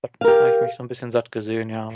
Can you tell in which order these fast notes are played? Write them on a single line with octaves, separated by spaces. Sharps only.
F5 A#4 G4